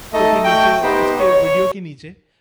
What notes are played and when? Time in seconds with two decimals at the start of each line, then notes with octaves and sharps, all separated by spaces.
0.13 A3 D#4 A4 D#5
0.44 A3 F#4 G5
0.82 B3 D#4 G4 C5
1.19 C#5